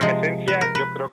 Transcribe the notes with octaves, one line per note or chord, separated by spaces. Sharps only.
C3 F3 G#3
B4
A#4
B4